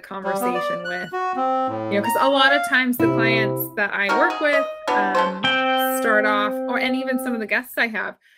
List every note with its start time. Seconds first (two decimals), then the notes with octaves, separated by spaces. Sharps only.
0.24 G3
0.41 B3
0.55 D5
0.85 F#6
1.12 F#4
1.36 C4
1.68 A2
2.04 A#5
2.34 C#4
2.47 F5
3.00 C3 E4
4.09 C4 D#4 F#4 A#4
4.30 G#4
4.53 D#5
4.88 E3 F#3 B3 D4
5.15 C#4 A4 C5
5.44 C4 G5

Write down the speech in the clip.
conversation with. You know, because a lot of times the clients that I work with um start off or and even some of the guests I have,